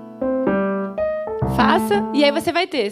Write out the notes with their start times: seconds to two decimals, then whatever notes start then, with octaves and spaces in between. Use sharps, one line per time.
0.21 C4
0.47 G3
0.98 D#5
1.27 A4
1.42 C2
1.60 A3
1.94 A3